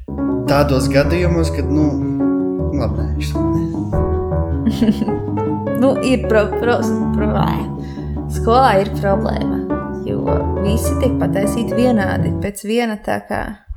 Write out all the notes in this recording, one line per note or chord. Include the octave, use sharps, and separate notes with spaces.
C#2
C#4
B2
D2 D4
D2
C#4
C#3
E2
E2
E2
F#3
C#3
C#3
F#3 C#4
F#3
E2
D2
D2
D3
G#2 E4
E3
G#2
E2 F#4
F#3
E2
C#3
C#2
C#2
G#2 G#4
G#2
A4
G#2
C#3 C#5
F#3
D5
D2
F#3 C#5
F#3
G#4
G#2
F#3 A3
D2
D3
E3
C#2
C#2
D2
D2
F#3
D2
D2
D2
C#2 A3
C#2
C#4
F#3
C#2 D4
F#3
C#3
E2 A4
F#3
C#5
E2
C#3 D5
C#3
E3
C#2 D5
B2
C#5
C#2
F#2
E3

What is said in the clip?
tādos gadījumos, kad, nu, labi, nē, šis, nē. nu, ir pro, pro, pro, Skolā ir problēma, jo visi tiek pataisīti vienādi, pēc viena tā kā